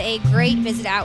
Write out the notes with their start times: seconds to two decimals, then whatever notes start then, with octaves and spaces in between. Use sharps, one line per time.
0.24 C3
0.36 E3
0.47 A#3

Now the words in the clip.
a great visit out